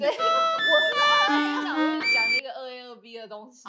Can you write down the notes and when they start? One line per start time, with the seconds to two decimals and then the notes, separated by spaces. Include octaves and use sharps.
0.20 E5
0.61 A6
0.95 D5
1.31 D4
1.74 D#4
2.03 D7